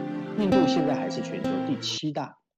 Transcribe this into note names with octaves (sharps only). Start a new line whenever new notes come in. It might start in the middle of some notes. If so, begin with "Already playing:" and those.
Already playing: D3 F3 A3 C4 D4 G4
E3 A#3 C4 E4 A#4
A#2 A3 C4 E4 A#4